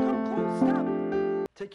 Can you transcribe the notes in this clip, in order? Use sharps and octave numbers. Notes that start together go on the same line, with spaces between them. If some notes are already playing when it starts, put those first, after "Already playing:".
Already playing: A3 C4
A3
F3
C4 D4
G4
G4